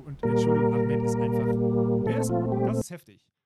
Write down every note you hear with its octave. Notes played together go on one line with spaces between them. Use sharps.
A#2 G3 A#3 A#4
A#2 A3 C4 A4
F3 F4
G3 G4